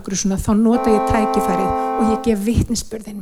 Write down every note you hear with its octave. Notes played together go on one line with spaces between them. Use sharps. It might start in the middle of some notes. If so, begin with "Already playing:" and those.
A3 C4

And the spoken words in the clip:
okkur svona þá nota ég tækifærið og ég gef vitnisbörðin